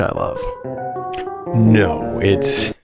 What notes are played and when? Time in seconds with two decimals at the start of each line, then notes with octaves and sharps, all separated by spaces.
0.17 C5
0.36 B4
0.64 C3
0.78 F#5
0.96 F#4
1.27 G4
1.46 F3
1.67 D#3
1.86 A#3
2.01 A#2
2.32 C#3
2.57 A2